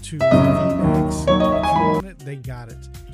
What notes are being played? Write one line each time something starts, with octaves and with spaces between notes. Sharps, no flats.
E5
F#2 C#3 F#3 C#4 D#5
D#2 D#3 F#3
D#2 D#3 F#3 C#5
D#5
E5
G#5
G#2 E3 A#3 B5